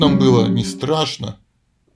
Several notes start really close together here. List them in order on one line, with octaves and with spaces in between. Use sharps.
C#4 F#3 G3